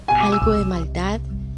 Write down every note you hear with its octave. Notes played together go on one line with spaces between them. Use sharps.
G#5
D6
E6